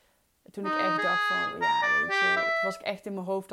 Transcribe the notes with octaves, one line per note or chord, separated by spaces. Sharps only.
D#4
G#4
A#5
D5
G4
E5